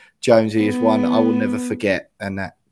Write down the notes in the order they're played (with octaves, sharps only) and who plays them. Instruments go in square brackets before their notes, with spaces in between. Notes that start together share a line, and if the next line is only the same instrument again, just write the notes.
[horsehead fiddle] B3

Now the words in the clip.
Jonesy is one I will never forget, and that